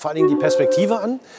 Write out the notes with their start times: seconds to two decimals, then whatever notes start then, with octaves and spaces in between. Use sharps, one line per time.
0.18 F#4
0.29 D4
0.40 C5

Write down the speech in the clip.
vor allen Dingen die Perspektive an.